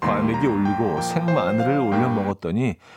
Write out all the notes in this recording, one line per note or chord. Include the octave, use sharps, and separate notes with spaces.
D#2 D#3 G3 A#3 C6
A#5
G5
A#2 F3 A#3 G5
C5
F5
G2 G3 A#3 G5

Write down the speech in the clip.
과메기 올리고 생마늘을 올려 먹었더니